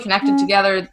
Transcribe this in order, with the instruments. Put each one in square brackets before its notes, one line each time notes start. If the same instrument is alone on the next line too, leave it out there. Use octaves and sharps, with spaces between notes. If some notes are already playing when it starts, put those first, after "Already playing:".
[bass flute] C#4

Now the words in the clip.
connected together.